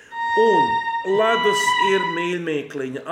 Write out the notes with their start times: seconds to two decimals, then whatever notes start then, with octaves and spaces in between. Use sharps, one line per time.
0.16 A#5
1.13 B5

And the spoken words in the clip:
un ledus ir mīļmīkliņa.